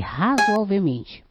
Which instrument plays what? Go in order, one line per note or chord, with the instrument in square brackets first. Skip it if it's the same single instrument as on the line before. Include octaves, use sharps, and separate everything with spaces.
[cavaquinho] G#5